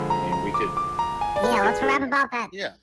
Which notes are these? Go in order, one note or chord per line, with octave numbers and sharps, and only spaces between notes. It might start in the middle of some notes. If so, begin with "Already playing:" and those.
Already playing: D3 F3 G#3 B5
A#5
A#5
D6
D6
A#5
G#5
D5
B4
G#4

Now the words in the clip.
I mean, we could. Yeah, let's rap about that Yeah.